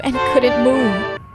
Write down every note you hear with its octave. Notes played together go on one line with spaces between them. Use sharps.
D4 F#4 A4 C5
D4 G4 D5
A3 E4 G4 D5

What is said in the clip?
and couldn't move.